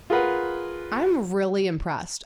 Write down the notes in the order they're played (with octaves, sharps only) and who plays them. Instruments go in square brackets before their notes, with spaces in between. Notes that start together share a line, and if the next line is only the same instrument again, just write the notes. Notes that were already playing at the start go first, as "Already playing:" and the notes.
[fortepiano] F4 G#4 A#4 B4 F#5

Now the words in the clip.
I'm really impressed.